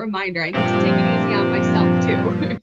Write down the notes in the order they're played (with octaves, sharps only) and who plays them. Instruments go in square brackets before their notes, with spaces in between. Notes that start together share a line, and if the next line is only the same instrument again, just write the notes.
[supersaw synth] G2 A#2 F3 [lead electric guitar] C4 G4